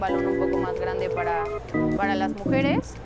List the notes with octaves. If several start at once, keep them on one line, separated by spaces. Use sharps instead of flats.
C#4 F4 G4 B4 G#5 B5
A4 B4
G#4 E5 C6 D#6
D#3 A#3 D#4 F#4 D#5 B5
A3 D4
A#2 E3 F#3 C4 C#4 D#4